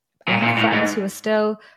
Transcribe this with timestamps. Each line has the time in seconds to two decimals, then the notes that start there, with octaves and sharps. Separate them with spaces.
0.28 A#2
0.42 A#2
0.57 A2
0.72 G#2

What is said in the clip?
And I have friends who are still